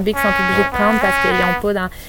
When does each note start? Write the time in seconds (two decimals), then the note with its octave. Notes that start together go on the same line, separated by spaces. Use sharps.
0.15 C#4
0.73 B3
1.02 C#4
1.31 B3